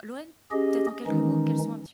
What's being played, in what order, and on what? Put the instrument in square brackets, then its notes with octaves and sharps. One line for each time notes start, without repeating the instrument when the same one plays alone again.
[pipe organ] C#4 G4 G#4 D#5
D#3 E3 G#3 C#4 D#4